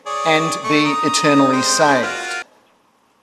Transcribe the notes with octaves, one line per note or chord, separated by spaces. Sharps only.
G#4 C#5 D5
A3 C#6
A#5 D#6
G#3 C5 G5
F4 F#4 A#4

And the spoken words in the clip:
and be eternally saved.